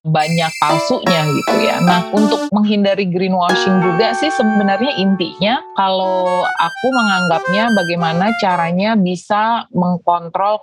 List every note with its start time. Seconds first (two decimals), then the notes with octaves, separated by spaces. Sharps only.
0.20 C7 D7 E7
0.69 E4 D5
1.06 C#5 A#5 E6 D7
1.47 A3 B3 D5
1.87 A3 F#4 G5
2.17 D4
3.49 A#3 F#4 G5 G#5
3.81 A4 C#6
6.03 E4
6.25 C#5
6.43 F#5
6.57 G6
6.76 G5
6.92 F6
7.32 G4
7.44 C5
7.67 G6
7.99 G4
8.26 F5
8.48 C#5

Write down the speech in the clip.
banyak palsunya gitu ya. Nah untuk menghindari greenwashing juga sih sebenarnya intinya kalau aku menganggapnya bagaimana caranya bisa mengkontrol